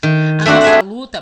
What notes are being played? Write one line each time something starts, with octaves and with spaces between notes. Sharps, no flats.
D#3
A3 C4 D4 F#4
G#4 E5